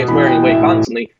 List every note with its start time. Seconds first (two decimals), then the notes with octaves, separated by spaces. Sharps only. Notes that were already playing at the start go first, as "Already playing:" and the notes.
Already playing: B2
0.08 E3 B5
0.26 E3 G5
0.44 A2 E5
0.61 A2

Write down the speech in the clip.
It's wearing away constantly.